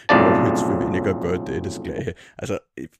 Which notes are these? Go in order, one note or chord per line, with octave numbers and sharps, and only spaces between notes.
B1 F2 A2 C#3 D5 A5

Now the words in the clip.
ich mache jetzt für weniger Geld eh das Gleiche. Also